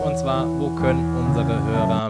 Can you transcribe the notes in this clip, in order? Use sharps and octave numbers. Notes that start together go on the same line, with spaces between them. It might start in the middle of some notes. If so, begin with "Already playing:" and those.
Already playing: E2 C#5 F#5
E3
E2
C#3
F#2 E5 A5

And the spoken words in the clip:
und zwar, wo können unsere Hörer